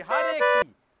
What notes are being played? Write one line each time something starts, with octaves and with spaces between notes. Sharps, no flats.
C5 E5
B4 D5